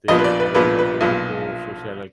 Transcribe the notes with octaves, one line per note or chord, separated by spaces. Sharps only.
A#1 A#2 F3 B3 D#5
B4
D5
B4
A#1 A#2 F3 B3 B4
B4
B1 A#2 F3 B3